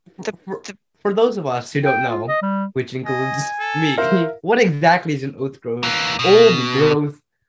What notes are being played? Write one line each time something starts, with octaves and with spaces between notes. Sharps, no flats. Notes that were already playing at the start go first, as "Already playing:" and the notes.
G5
F4
D#5
G3
D#5 G#5
A4
A#4 C5 E5 F5
E3 A#3
B2